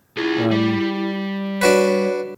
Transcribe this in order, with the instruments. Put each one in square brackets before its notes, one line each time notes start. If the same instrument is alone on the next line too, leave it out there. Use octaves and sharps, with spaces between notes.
[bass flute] E4 [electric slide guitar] F4 G#4
[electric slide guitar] G3
[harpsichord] D4 F#4 B4 [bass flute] C#5